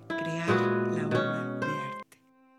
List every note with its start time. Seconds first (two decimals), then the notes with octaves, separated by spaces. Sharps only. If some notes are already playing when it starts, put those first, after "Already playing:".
0.10 E4
0.48 A#2 G#3 B3 F#4
1.11 B2 C#4
1.62 C5